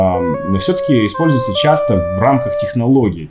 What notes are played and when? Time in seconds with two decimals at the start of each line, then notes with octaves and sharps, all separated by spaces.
0.14 B4
0.34 C#5
1.14 C5
1.55 D5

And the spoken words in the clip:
все-таки используется часто в рамках технологий.